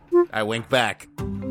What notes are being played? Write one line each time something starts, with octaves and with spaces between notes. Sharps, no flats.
F4